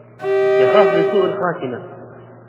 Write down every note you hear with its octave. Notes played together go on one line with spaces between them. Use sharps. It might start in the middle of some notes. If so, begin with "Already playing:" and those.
G4 D#5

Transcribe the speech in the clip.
يخاف من سوء الخاتمة.